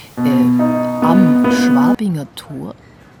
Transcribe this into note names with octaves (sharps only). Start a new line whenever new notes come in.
B2
D#4
B3
B3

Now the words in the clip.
äh, am Schwabinger Tor.